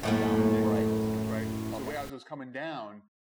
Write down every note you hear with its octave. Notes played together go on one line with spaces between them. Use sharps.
F#2 A2 A#3